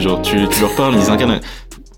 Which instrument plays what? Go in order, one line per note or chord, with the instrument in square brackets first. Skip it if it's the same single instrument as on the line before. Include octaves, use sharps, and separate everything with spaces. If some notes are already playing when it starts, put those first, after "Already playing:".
Already playing: [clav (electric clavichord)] F2 D#3 F#3
D#4
G#4
A#4
G#4
A#4
F2 C3 D#3 G#3 C#5
F4